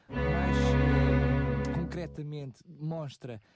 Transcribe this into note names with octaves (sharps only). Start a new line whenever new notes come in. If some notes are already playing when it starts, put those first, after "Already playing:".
C#2 C#3 B3